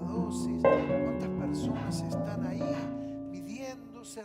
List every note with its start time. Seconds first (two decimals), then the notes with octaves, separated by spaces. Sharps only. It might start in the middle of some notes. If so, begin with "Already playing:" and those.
Already playing: E2 F3
0.16 F3
0.40 E2
0.65 D2 C5
0.89 D2 C#5
1.13 F#3
1.38 D2
1.62 A1
1.87 E3
2.12 A1 D5
2.37 A1
2.60 C#3 D5